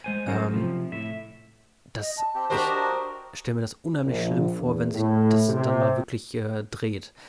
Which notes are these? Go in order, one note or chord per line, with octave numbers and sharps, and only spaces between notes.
G#3 C5 G#5
F#3 C#4 A#4 C5
C3 F3
A2 E5
D#5
A5
C4 G4
D4 F#4 G4 A#4 C5 D#5
A#1
E2
A2
C3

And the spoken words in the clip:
ähm, das, ich stelle mir das unheimlich schlimm vor, wenn sich das dann mal wirklich äh, dreht.